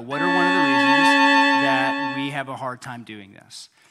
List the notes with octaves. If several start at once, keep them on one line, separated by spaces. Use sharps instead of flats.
C#4 A5